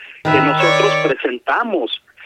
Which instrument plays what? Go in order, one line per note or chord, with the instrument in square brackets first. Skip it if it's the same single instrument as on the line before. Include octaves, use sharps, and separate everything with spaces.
[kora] D#3 B4 E5
[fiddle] C#5 D5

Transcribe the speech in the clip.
que nosotros presentamos.